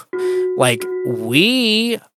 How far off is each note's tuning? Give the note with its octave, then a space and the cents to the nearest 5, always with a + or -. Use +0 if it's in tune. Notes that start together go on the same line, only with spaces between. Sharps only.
F#4 -10
F#4 -10